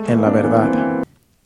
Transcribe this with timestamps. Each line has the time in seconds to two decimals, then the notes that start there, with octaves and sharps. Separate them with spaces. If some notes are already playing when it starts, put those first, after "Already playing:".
Already playing: G#3 A3
0.09 E3
0.18 A#3
0.27 D4
0.43 E3 B3
0.62 E3 C4
0.69 B3
0.78 E3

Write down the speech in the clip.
en la verdad.